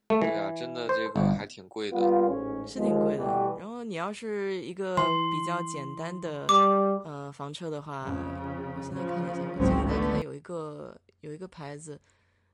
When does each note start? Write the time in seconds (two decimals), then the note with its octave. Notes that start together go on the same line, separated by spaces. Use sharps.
0.10 A3
0.22 E3
0.89 C5
1.16 G1
1.92 G3 A#3 B3 F4
2.29 A1 G#2 C#4
2.77 D#2 F3 G#3
3.16 B2 E3 G3 A3 B3 G4
4.97 E3 C6
6.49 G3 D6
8.01 F2 C#3
8.90 C#3 F3
9.57 G#1 C#2 F#3 C4 C#4
9.86 D3 A3 B3